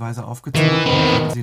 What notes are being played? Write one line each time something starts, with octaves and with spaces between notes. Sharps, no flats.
D#3 E3
E2 B2 D#3 C4 B4